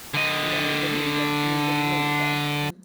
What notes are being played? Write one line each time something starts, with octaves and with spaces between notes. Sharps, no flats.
D3 D#5